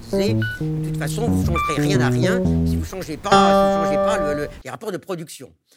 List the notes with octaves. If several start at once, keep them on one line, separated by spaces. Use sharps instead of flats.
G3
A2
F#6
D#3
F#2
D2
D6
D3
B2
F#3
E2
G3 D5